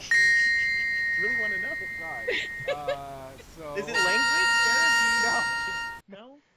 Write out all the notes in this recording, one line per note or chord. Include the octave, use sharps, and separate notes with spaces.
A#6 C7
A#5 F6